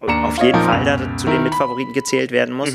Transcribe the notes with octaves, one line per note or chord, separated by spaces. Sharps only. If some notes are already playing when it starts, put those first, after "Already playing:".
D#2 D4 A#5 C#7 E7
F4 C#5 D#5
A#2 F3 A#3 C4 D#4 A#4
C#2 F#2 B2 F7
D#3 E4 A#4
B5